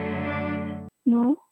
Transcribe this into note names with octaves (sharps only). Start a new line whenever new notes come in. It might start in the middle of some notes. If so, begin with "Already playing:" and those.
Already playing: F#2 D3 F#3 A3
D4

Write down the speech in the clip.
No.